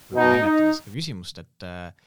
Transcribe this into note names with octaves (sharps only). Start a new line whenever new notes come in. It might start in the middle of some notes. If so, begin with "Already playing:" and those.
B2 D#4
D#4